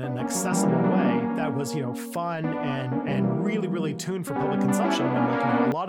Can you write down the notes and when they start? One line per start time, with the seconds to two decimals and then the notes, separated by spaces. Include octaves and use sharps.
0.03 B3 D4
0.20 A#3 C#4
0.35 F#3 A#3
0.52 E3 G3
0.67 F#3 A#3
0.84 B3 D4
0.99 A#3 C#4
2.44 B3 D4
2.91 A#3 C#4
3.08 E3 G3
3.23 F#3 A#3
4.27 C#4
4.36 G3 B3
4.68 B3 D4
4.84 C#4 E4
5.00 B3 D4
5.16 A#3 C#4
5.32 A#3 C#4
5.48 B3 D4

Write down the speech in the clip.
an accessible way that was, you know, fun and and really, really tuned for public consumption when like, you know, a lot